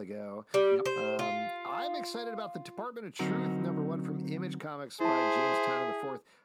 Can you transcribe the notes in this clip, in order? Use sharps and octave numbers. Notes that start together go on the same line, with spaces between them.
G3
C5
F4
D3 F#3 C4 D#4 F#4 A#4
E4 G#4 C5 E5 A5